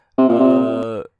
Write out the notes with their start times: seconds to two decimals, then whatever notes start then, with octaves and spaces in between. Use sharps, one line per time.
0.18 C3
0.29 A#2
0.39 C3